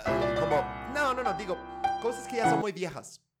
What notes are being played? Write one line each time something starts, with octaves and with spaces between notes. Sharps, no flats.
C2 A#2 E5
D5
D5
F#5
G5
G5
C#3 E3 F#5